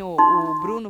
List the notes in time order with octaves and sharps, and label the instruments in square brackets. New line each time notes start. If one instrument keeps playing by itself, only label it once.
[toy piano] D#4 C6